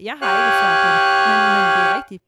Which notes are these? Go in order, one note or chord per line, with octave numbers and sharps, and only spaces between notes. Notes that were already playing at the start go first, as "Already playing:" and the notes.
G4 C#5 F5 G#5 F#6